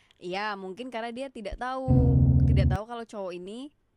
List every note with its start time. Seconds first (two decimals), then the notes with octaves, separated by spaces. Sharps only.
1.88 F1 D2 C3 A#3